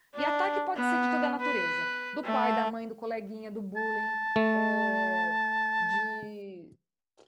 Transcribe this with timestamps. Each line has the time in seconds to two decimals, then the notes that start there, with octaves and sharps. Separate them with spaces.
0.15 D4
0.76 B3
1.41 B4
2.24 A3
3.77 A5
4.36 A3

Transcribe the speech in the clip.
E ataque pode ser de toda a natureza: do pai, da mãe, do coleguinha, do bullying, é, de